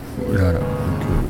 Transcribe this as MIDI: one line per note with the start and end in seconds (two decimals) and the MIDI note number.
0.19 0.87 71
0.61 1.21 39
0.61 1.21 44
0.61 1.21 49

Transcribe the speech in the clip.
Voilà. Donc, euh,